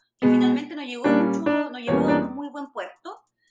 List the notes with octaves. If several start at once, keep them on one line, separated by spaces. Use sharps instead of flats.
B2 G#3 B3
A#2 G3 A#3 C#4 D4 D5
D4 D5
E2 B2 G3 A#3 C#4 C#5
D4 D5